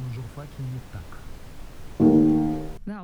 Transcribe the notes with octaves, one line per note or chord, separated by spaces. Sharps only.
D#2 D#3 A3